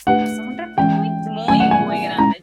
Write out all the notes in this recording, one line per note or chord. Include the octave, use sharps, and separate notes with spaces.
A3 D4 G4 B4 F#5
E3 G#3 C#4 G5
D#3 F#3 A3 C#4 G#5
F#5
G#5
G#3 C#4 E4 A#5